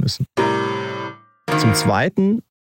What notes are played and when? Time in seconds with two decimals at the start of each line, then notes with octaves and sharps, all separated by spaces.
0.37 A2 C3 G3 A#4
1.48 G#1 D#3 A#3